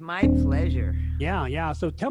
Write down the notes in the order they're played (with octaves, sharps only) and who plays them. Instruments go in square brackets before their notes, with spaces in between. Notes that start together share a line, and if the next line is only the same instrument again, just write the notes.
[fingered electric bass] D#1 C4 D4